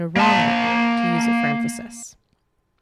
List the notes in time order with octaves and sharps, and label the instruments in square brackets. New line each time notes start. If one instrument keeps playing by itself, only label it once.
[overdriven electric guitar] A#3 A5